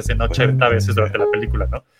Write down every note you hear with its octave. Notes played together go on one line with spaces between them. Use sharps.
G1
C3
G2
G#4
B1